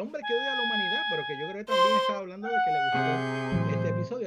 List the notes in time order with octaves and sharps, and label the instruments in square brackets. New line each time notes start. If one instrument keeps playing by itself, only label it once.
[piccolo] G#5
[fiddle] C5 C6
[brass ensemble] F#5
[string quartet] C3 G#4 G6
[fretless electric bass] A2 E3 F#3 [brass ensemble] C5